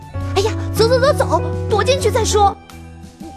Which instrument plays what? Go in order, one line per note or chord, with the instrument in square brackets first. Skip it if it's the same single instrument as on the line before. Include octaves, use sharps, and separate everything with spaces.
[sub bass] F#2 [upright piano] C#4
[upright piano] E4
E3
[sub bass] F#2 [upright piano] F#4
[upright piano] B4
F#3
[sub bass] F#2 [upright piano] C#4
[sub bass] E2
[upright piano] A4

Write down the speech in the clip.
哎呀，走走走走，躲进去再说。